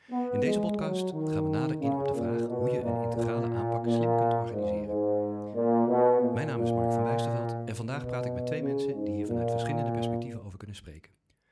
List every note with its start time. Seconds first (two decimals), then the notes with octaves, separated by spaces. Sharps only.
0.11 B3
0.45 G#3
0.79 F#3
1.13 D#3
1.81 C#3
2.15 A#2
2.48 B2
2.82 A#2
3.16 A#2
3.84 A#2
4.52 G#2
4.86 G#2
5.54 A#2
5.88 B2
6.22 A#2
6.56 A#2
7.92 B2
8.59 C#3
8.94 G#2
9.28 A#2